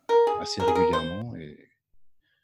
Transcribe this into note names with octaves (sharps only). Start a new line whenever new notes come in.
A#4
G#4
A#4
G#4
A#4
C5